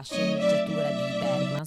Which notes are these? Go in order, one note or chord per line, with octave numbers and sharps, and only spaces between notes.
F#3 A3 C4 D#4 C#5 D#5
D5 E5
D5 E5
C#3 F#3 B3 D#4